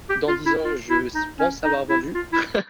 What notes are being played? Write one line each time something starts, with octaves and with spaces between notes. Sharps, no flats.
G4
F4
E4
F4
E4
D#4
C#4
D#4
E4
F4
E4